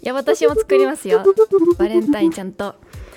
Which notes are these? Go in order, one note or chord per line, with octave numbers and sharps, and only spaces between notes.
A4
A#4
A4
G4
A4
G4
A4
G4
E4
F4
F4
F4
D4
E4